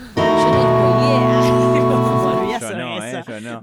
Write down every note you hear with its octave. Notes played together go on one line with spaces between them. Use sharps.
D#3 A3 D#4 E4 F#4 A#4
B2